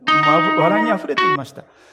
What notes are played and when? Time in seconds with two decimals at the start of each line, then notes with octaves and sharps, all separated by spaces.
0.08 D#4
0.23 D#4
1.18 F#4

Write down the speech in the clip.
まあ、笑いに溢れていました。